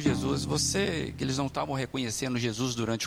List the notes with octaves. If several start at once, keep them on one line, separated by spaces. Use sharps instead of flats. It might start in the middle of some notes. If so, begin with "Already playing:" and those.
E2 C3 G3 D4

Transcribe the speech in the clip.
Jesus, você, que eles não estavam reconhecendo Jesus durante